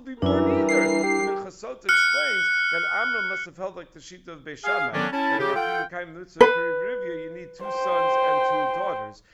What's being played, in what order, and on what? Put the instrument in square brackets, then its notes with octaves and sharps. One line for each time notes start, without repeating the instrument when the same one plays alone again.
[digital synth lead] F#2 [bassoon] E3 [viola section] G3 A#4 [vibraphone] D4 E4
[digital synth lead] C7
[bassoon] G4
[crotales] F6 F#6 C#7
[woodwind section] G#4 F5
D3 D#3 F#3 B3 C#4 D4
C#4 E4 A5
C#3 G4
F4 A4 F#5 G5
[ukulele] B4
[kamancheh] C5 G5